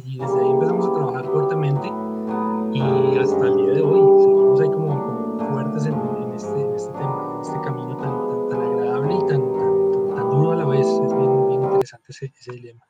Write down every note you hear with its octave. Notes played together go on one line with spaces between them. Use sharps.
C#3 E3 G3 A#3
F#3 B3 E4 G4
F#3 B3 E4 G4
A2 F#3 B3
A2 F#3 B3
G2 D#3 G#3 C#4
G2 D#3 G#3 C#4
C3 E3 G3
C3 E3 G3
A#2 F#3 A3 D4
A#2 F#3 A3 D4
G#2 F3 G#3
G#2 F3 G#3
D#3 F#3 B3 D4
D#3 F#3 B3 D4
F3 G#3 B3
F3 G#3 B3
G2 D#3 F#3
G2 D#3 F#3
A2 E3 G3 B3
A2 E3 G3 B3
D#3 G3 C4 F4
D#3 G3 C4 F4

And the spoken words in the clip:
Y desde ahí empezamos a trabajar fuertemente y hasta el día de hoy seguimos ahí como, como fuertes en, en, este, en este tema, en este camino tan, tan, tan agradable y tan, tan, tan, duro a la vez. Es bien, bien interesante ese dilema.